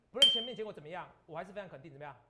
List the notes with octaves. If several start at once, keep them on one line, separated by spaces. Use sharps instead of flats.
G7